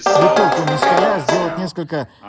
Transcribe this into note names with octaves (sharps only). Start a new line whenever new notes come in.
G3 G4
D4
D#3 D#4
C#3 C#4
C4
C4
C#3 C#4
D3 D4
E3 E4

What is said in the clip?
бутылку мискаля, сделать несколько